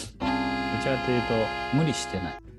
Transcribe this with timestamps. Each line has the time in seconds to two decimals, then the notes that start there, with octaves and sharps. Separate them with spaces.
0.21 C2 C#4 F4 G#4 A5